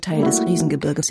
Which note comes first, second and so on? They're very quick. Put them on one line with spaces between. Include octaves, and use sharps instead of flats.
A3 A#3 G3 E4 F#4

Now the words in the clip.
Teil des Riesengebirges